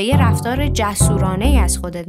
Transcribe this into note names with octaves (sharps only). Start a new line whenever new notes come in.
F#2 D3 F3
E1
D2 C3 E3
C2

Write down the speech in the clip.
یه رفتار جسورانه ای از خودت